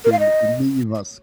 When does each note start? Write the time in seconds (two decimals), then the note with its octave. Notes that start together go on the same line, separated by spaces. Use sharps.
0.05 A#4
0.12 F5
0.19 D#5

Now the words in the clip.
till Mivas.